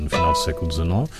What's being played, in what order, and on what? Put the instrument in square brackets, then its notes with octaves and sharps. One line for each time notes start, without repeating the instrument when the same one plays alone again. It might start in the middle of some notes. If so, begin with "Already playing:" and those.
[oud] B4 D5 E5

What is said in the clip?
no final do século XIX